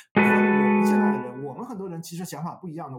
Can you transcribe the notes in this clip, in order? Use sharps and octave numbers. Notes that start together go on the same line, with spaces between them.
G#3 F#4 A4 B4